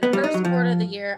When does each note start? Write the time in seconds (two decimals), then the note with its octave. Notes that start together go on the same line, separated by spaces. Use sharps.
0.03 B3
0.13 G3
0.24 D#4
0.34 F#3
0.45 F3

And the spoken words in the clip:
the first quarter of the year,